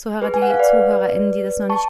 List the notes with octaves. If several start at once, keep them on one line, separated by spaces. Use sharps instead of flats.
G#4 B4
G#5
F#5
F5
B4 D5
A5 C#6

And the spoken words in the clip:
Zuhörer, die ZuhörerInnen, die das noch nicht